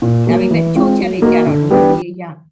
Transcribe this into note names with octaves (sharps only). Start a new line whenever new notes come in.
A#2
F#3 A#3
E3
G#3 C4 F4
F#3
A#3 D#4 F#4
D3
G3 B3 D4 G4